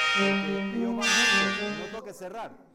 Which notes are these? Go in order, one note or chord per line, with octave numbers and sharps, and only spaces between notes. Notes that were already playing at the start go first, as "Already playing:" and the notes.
Already playing: C4 D#4 A#4 D#5
G3
G3
A#3
G#3 D4 G4
G3
G#3